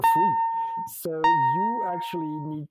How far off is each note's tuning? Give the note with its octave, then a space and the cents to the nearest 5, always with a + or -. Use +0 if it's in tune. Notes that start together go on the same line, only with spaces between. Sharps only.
A#5 -40
A#5 -10